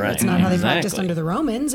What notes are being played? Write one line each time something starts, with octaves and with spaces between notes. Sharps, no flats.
A#2
F2
G#2
F3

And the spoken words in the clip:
Right, it's not how they practiced under the Romans.